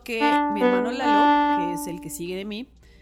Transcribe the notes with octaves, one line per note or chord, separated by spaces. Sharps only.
D4
B3
D4